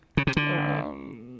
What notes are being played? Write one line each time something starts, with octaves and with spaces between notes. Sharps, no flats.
C#3
C3
D3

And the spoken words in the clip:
eh,